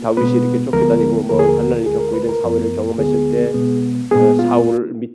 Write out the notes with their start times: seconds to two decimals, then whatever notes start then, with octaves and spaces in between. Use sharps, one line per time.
0.17 B2 G#3 B3 B4
0.73 D2 D3 F3 G#3 B3 A#4
1.29 D#2 D3 F3 A#3 A#4
1.39 G#4
1.49 A#4
1.86 D2 D3 G#3 G#4
2.00 A#4
2.14 B4
2.29 A#4
2.43 F#2 F3 B3
2.99 D2 D3 G#3 B3 G#4
3.54 B2 G#3 B3
4.11 A#2 G#3 B3 G#4
4.39 F4